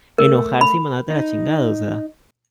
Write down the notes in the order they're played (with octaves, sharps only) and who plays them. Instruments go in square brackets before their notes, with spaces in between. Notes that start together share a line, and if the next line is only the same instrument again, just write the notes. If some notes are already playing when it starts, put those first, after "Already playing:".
[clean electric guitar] A3 [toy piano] A#4
[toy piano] B5
[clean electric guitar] D#4